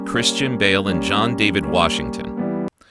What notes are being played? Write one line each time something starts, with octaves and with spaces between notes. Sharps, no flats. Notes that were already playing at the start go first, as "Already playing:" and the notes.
Already playing: G3 A#3 C#4
G3 A#3 C#4
G3 A#3 C#4
G3 A#3 C#4
E3 G3 B3